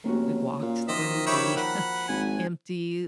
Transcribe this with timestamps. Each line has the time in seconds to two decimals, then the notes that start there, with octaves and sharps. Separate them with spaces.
0.04 F1 A#3 C#4 F#4
0.62 A#2
0.88 D#3 F3 C5 D#5 E5 D6
1.26 G4 C#5 E5 B5
1.57 A#4 F#5 B5
2.08 G#1 G#5